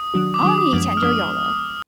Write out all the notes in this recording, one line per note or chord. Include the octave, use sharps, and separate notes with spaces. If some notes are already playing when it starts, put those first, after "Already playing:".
Already playing: D#6
D#3 F#3 D4 F#4
D6
D#3 F#3 D4 F#4 D#6
D#6
F#2 F3 G#3 B3 D4 D6
F6
F#2 F3 G#3 B3 D4 D#6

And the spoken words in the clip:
哦，你以前就有了？